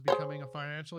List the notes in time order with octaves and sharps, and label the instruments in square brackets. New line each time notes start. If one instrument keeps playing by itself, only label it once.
[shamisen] G#4 C5 C#5